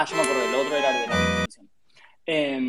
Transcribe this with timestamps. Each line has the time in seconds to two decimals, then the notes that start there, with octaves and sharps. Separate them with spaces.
0.10 G4 A4 E5 C6
0.73 C#4 G#5
1.09 F2 G3 A#3 B4 D#5 D6